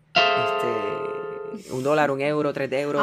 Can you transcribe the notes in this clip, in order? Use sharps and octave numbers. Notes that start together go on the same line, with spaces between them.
G#4 A4 C5 E5 F5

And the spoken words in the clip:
Este, un dólar, un euro, tres euros.